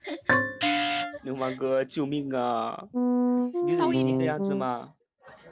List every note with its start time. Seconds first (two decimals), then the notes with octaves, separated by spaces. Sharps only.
0.29 C5 C6 C#6 A6
0.62 F#3 B3 D4 F5
2.95 B3
3.54 F4
3.93 C3
4.38 G3